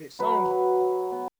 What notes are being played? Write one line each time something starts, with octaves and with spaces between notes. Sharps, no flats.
F#3 B4
F#3
F#3
B3